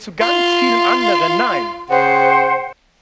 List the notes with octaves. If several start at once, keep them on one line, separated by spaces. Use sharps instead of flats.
F4
C#3 C5 F#5 G5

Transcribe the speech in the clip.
zu ganz vielem anderen Nein.